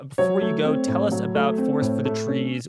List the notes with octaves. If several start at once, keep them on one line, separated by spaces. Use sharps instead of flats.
F#3 C#5
A3
C4
A2
F#3
A3
C4
A2
A3
C#4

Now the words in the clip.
Before you go, tell us about Forest for the Trees.